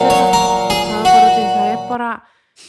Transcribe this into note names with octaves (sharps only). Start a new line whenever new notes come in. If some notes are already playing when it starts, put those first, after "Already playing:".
Already playing: A#2 F#3 A#3
C#5
A#4
G#4
F#4